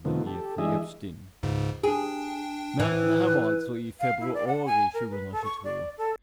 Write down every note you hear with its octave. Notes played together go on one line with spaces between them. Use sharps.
C3 D#3 F3 A3 B3
G4 A4
E3 G#3 D4 G#4 D#5 E5
C#2 G#2 C#3
D4 G#4 G5
A2 E3 B4
F5
E4
D5
F#5
G#5
A#4
B4
A4
C#6
D5
A4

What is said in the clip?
väl Jeffrey Epstein. Men det här var alltså i februari 2022.